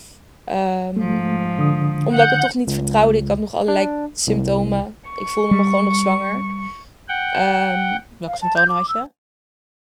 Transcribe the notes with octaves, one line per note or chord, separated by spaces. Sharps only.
G#2 F3 A3
D3 D#6
F#5 G6
C#2
D4
C2
C#6
G3
F#5 G5
F5
A5
G6
D6
E6